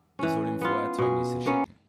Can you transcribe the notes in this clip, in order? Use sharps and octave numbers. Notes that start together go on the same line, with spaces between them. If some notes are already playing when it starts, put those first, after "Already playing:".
E3 C#4
B3 F4
B2 G#4
A#3 B3 C#4